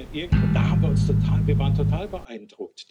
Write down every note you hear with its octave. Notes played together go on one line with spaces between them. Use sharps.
G#1 A2 D#3 G3